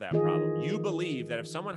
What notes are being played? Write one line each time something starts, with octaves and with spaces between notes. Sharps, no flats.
D#3 E3 F4 G#4 D#5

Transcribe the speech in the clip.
that problem. You believe that if someone